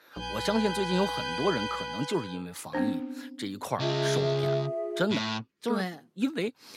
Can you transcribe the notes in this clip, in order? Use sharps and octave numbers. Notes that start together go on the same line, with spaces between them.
B1 B4 G#5 G6
B3 C4 D4 C5
C#3 F4 G#4 D#5 E5
A2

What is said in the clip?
我相信最近有很多人可能就是因为防疫这一块受了骗了，真的就是因为。